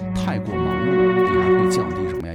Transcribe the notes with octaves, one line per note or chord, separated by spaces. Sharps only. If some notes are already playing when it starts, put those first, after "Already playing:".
Already playing: G#2 F#3
A#2 F#3 F#4
A#2 F#3